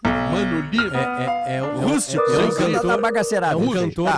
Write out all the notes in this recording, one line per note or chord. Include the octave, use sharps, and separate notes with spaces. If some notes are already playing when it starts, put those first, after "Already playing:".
B1
F6
B3
F5
D4
A#4 B4 D5 D6 D#6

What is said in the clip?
Mano Lima. É, é, é, um- é, um- Rústico. É, é um Sem Tá- cantor, tá bagaceirado. é um cantor Tá.